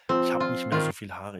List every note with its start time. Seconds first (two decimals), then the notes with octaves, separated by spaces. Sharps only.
0.09 F3 C4
0.40 F4
0.72 D#3 F4